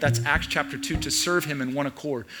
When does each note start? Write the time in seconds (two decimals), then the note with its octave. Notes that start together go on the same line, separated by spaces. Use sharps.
0.05 A#2
0.35 C#4
0.94 D#4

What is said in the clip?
That's Acts chapter 2, to serve him in one accord.